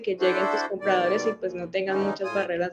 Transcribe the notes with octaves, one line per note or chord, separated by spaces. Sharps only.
D4 E4 F#4 A4 C5
B2 D#3 G3 D5
D#2
D3 E3 G3 C#4 D#4
A2 F4 G#5 D#6